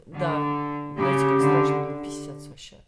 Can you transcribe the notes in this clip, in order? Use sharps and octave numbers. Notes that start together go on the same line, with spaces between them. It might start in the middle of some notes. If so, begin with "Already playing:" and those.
D3
C#3 G4
D3